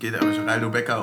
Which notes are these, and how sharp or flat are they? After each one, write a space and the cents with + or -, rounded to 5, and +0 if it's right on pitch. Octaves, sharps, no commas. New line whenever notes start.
D#4 -5